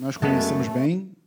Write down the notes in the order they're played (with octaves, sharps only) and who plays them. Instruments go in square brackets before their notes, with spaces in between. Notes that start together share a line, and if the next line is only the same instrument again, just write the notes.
[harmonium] F#2 [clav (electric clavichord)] G#3 B3 [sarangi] A3 [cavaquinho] A4 A5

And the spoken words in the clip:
nós conhecemos bem,